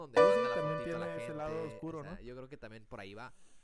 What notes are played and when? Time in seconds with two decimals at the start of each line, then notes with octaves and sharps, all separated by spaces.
0.17 B4 D5